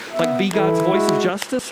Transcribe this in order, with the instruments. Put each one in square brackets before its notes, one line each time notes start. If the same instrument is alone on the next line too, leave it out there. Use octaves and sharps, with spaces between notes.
[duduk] B3 [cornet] E5
[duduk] E3 [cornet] E4 [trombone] A4
[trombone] G#3 [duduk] F#4